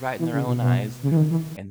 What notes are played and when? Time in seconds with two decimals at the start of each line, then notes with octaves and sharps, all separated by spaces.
0.19 E3
0.33 C#3
0.47 B2
0.61 B2
1.03 C#3
1.12 E3
1.17 D#3
1.30 E3